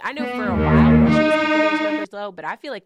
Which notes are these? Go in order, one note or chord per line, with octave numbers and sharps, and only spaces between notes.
B3
D#2
D#4